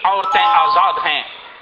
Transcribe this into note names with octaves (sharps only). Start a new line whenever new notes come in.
E6
G#5
C6